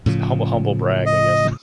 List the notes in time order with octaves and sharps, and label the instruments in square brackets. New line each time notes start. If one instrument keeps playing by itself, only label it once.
[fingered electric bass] A2 C#3 F3
[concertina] D#5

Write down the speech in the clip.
It's a humble, humble brag, I guess.